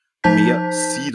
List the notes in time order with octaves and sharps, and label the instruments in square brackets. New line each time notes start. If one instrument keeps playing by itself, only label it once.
[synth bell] F3 D#4 C5 A5 G6 B6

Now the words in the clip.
mehr sieht.